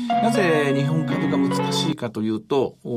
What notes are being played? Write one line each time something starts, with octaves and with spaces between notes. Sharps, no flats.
C#3 G#3 B3 F5
C#5
C#3 F#3 C#4
B4
A4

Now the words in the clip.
なぜ日本株が難しいかというと、